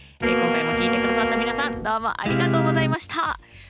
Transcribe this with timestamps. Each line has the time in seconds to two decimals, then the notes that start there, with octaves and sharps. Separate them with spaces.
0.22 B2 A#3
2.26 C3 G#3 E4 G4 F5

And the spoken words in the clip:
えー今回も聞いてくださった皆さんどうもありがとうございました